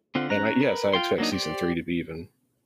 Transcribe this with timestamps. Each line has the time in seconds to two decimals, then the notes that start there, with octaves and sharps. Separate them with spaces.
0.15 D3 C4 F4 F#5
0.29 C#4 A#5 F#6
0.61 A#4 B4
0.93 F4 G5 C6
1.18 F#3 A#3 D4 D#4
1.32 G4 C5 D5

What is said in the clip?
and I, yes, I expect season three to be even